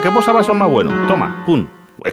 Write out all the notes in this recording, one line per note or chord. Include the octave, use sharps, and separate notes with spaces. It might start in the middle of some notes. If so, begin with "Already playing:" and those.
Already playing: G#4
G#3
F#3
F3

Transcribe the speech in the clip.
¿qué posavasos más bueno? Toma, pum. Es